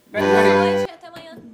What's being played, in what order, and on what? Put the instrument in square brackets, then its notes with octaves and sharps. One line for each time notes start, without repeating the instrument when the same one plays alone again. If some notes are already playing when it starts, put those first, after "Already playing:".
[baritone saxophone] G2 [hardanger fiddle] B4